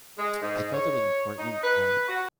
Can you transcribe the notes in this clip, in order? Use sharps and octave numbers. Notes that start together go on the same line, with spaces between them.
G#3
G#2
C#5
D#4
B4
F#4